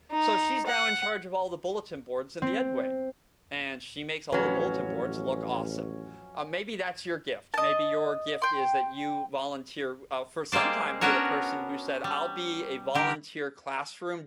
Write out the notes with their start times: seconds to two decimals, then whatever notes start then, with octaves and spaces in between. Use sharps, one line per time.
0.12 D#4
0.66 F#5
2.42 C4
4.32 A1 F2 F#3 C#4 B4
7.54 D#5 A5
8.42 G5 C6
10.52 G3 G#3 A#3 C5 D5
11.01 B3 C#4 D4 F#4 A#4 C#5
12.04 G3
12.95 D3 G4 A#4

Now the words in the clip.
So she's now in charge of all the bulletin boards in the Ed Wing. And she makes all the bulletin boards look awesome. Uh, maybe that's your gift. Maybe your gift is that you volunteer. Uh, for some time, we had a person who said, I'll be a volunteer classroom